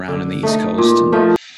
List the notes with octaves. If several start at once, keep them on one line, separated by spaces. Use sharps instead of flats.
D3
A3 D#4
A#2
F3 A3 D#4